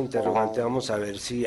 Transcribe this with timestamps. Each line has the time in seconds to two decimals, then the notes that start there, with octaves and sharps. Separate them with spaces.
0.16 C3
0.26 F#2
0.35 A2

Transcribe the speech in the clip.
interrogante vamos a ver si